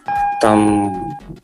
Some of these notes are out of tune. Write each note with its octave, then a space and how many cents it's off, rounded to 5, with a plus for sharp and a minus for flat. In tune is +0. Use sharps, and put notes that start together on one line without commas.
G#5 -40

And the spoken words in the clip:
Там,